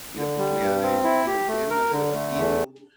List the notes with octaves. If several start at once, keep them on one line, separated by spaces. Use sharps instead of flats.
D3
G3
G2
C4
E4
G4
A3
A#4
D3
A3
E2